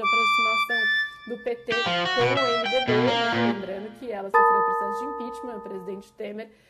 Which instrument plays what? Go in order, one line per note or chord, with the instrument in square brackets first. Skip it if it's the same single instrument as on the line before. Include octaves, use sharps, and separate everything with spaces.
[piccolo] D6
A6
[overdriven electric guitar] G4
F3
F#4
B2
E5
G5
B2
A#3
A#2
[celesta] A#4 A5 B5 D#6 A6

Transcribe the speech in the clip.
aproximação do PT com o MDB, né? Lembrando que ela sofreu o processo de impeachment, o presidente Temer